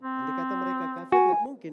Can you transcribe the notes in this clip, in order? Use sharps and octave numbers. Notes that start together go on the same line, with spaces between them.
C4
F#4 G#5